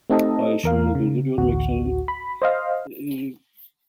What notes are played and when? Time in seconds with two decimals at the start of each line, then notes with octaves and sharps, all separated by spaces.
0.10 A3 C4 D#4 G4 A4 D#5
0.63 E2 A#4 F5
0.95 C#3
1.38 A1 D2 F#4
2.08 B5
2.42 C5 D#5 F5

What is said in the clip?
paylaşımını durduruyorum ekranı. Ee,